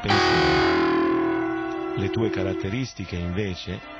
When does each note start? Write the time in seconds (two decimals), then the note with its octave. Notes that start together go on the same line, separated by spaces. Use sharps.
0.10 E4 F#4 G5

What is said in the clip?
pensiero. Le tue caratteristiche invece,